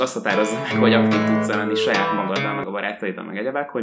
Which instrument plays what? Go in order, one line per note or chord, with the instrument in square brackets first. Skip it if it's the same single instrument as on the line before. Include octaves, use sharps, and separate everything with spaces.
[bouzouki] E3 A3
[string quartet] A2 [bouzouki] C#3
[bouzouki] E3 G#3
A2
E3 G3
C#3